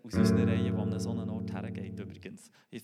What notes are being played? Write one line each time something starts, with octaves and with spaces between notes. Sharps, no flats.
F#2 A2